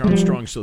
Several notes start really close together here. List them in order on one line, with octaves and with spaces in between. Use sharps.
G#3 F3 G3